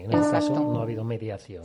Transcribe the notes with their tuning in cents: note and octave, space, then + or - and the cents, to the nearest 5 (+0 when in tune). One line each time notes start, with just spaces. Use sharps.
D4 +20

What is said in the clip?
En este caso no ha habido mediación.